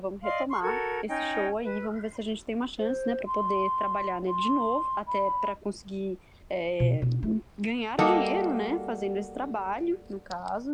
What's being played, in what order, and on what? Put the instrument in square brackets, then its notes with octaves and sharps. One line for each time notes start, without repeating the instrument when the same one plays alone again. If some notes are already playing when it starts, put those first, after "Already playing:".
[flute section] D5 D#5 F5 C6
C6 C#6
F#4 A4 A#4 G#6
C#4 D#4 G5
B4
[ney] C5
C6
C6
B5
[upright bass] B2
B2
A3
[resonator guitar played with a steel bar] G3 A#3 F#4 A4 D#5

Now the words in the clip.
vamos retomar esse show aí, vamos ver se a gente tem uma chance, né, para poder trabalhar né, de novo, até para conseguir é, ganhar dinheiro, né, fazendo esse trabalho, no caso.